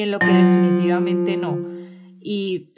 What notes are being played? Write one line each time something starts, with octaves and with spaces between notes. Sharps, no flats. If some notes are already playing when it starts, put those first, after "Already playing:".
F3 F#3